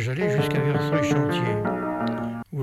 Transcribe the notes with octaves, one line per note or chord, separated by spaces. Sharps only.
G#3
D3
D3
D3
D4
D3
F3
G#3
B1
D#4
A#2
A#2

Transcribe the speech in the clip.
j'allais jusqu'à Versailles-Chantier, où